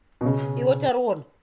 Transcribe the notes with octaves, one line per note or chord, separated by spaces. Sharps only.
B2
C#3